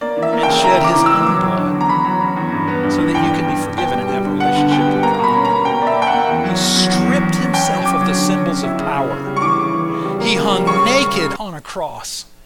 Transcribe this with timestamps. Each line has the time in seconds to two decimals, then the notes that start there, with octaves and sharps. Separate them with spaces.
0.01 A#3 D5
0.17 E3
0.22 E5
0.33 A#3
0.43 G5
0.48 C#3
0.64 E4 A#5
0.80 C#3 D6
0.95 E3
1.06 E3 E6
1.27 F#3 D6
1.42 F#3
1.58 D3
1.73 E2
1.81 A#5
1.89 E2 B5
2.05 F#3
2.21 C#4
2.36 E2
2.52 G2
2.68 B3
2.83 G2
3.00 E3
3.15 G2 G5
3.30 B3
3.46 G2
3.62 G2
3.78 B3 G5
3.93 G3
4.09 G3
4.25 D3
4.40 B3 F#5
4.56 D3
4.72 B3 G5
4.87 G3
5.03 A#3 A#5
5.19 B2 B5
5.34 C#4
5.45 A#5
5.50 A#3
5.65 B2 G5
5.82 A#3 D5
5.87 E5
5.97 A#3 G5
6.07 F#5
6.12 A#3
6.28 E2
6.44 F#3
6.60 E2
6.75 F#3
6.91 E2
7.06 F#3
7.22 E2
7.38 C#4
7.54 C#4 G5
7.70 F#3
7.85 C#4 D6
8.01 F#3
8.16 D3
8.32 C#4
8.48 C#4
8.63 E4
8.79 C#3
8.95 C#3
9.10 C#3
9.26 G3
9.36 C#6
9.42 E3 D6
9.58 C#3
9.73 E3
9.89 C#3
10.05 G3
10.20 A#3
10.36 C#3
10.51 G3
10.67 C#3 C#6
10.83 C#3
10.99 C#3
11.14 C#3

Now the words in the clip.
and shed his own blood so that you can be forgiven and have a relationship with God. He stripped himself of the symbols of power. He hung naked on a cross